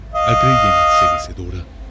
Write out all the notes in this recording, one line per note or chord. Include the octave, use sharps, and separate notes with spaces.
D#5 F5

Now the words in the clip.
agria y enseguecedora,